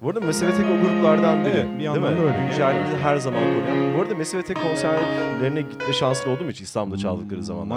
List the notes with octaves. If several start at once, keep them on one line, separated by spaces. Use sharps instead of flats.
F3 G#3 A#4
C#5
D#5
D#5
D#5
F5
D#3 F#3 D#5
F5
D#5
F5
D#5
C#3 F3 C#5
C#3 F3
D#3
C#3 D#4
C#4
D#4
A#4
B4
C#5